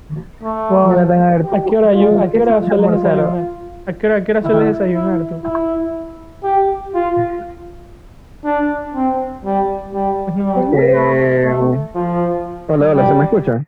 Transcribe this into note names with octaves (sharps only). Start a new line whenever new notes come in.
A3
G4
F4
F4
F4
E4
E4
E4
G4
F4
D4
C4
G3
G3
G3
A3
A3
F3
G3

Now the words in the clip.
Wow. Jonathan, a ver, ¿tú- ¿A qué hora, yo, ¿a qué hora sueles desayunar? ¿A qué hora, a qué hora sueles Ajá. desayunar tú? No. Eh, hola, hola, ¿se me escucha?